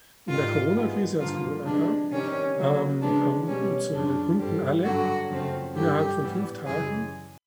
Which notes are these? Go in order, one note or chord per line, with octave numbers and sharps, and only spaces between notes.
G#2 D#3 G3 F4
G2 D#3 G#3 B3
G2 D3 F3 A#3 F4
C3 F3 G#3 B3 D4
C3 D#3 G3 C#4
C#3 F#3 A#3
C#3 F3 G#3 B3 D4
B2 G3 B3 C#4
F#2 C#3 F3 D4
G2 D3 G3 C4
G2 D3 F#3 F#4
F#2 C#3 F3 A3 C4
G2 D3 F#3 G4
A2 E3 G3 B3
F#2 C#3 E3 G#3 G#4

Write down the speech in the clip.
in der Corona-Krise, als Corona kam, ähm, haben unsere Kunden alle innerhalb von fünf Tagen